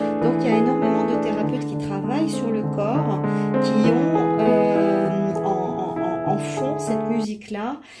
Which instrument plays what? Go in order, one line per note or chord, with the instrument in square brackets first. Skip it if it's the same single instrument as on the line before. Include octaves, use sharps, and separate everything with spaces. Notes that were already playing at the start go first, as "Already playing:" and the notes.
Already playing: [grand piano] E3 A3 D4 G#4
E3
G#4
A3
D4
D3
D3
G#3
C4
D3
D3
G#3
C4
E3
G#4
B3
E4
E3
G#4
B3
E4
D3
G#4
A3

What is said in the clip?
Donc il y a énormément de thérapeutes qui travaillent sur le corps, qui ont euh, en, fond cette musique-là,